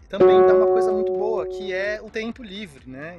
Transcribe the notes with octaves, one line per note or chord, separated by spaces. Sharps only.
F#4 C#5